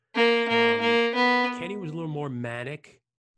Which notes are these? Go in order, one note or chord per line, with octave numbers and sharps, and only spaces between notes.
A#3
A#3
A#3
B3